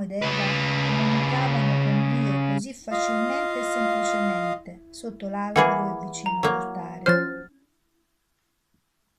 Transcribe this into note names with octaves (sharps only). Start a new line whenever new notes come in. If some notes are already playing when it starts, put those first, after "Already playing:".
C#3 B4
F4 D#5 F5
E3 A#3 G#4 F#5 B5
A#5
F#3 A#3
F3 C#4 C5 F6 A6